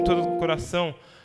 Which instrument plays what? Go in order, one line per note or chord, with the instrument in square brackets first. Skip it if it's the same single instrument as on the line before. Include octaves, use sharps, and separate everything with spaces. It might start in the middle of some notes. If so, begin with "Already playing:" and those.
Already playing: [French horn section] G2 F3 A#3 F4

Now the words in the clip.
todo o coração,